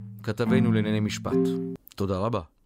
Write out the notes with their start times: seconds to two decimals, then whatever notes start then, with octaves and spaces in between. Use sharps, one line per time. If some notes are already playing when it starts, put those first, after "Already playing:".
Already playing: A2 G3
0.47 A2 F3 A3
1.31 F3 C4 G4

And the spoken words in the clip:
כתבנו לענייני משפט. תודה רבה.